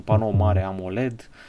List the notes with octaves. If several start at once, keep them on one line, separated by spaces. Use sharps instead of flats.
G2
F#2